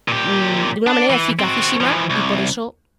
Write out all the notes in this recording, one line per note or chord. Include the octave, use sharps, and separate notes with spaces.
A#2 G4
D4
E3
C4 F#4
E3 F3
C2